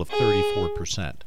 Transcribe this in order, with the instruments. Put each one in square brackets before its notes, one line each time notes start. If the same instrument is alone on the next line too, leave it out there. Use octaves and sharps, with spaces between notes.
[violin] G#4